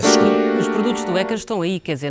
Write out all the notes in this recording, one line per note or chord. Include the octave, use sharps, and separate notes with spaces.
A3 A#3 D4 F#4 G4 A#4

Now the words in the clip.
os, os, produtos do ECA estão aí, quer dizer,